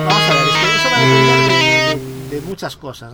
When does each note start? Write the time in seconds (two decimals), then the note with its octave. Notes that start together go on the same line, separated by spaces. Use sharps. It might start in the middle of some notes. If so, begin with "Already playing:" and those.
Already playing: D#3
0.10 G#4
0.31 G#4
0.55 D#4
0.63 E4
0.96 C3
1.49 E4
1.61 D#4